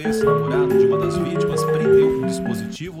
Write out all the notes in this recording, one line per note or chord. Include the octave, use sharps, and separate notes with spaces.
A3 A4
G#4
D#3
C4
F#4
A3 G4
D#3
F4
F#3
E4
D#3 G#4
A#4
D#3
A#4
A3 G4
C4
F#3
A3